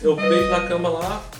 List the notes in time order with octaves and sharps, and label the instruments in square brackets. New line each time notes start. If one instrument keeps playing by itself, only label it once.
[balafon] G3 B4 [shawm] D#5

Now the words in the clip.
Eu deito na cama lá,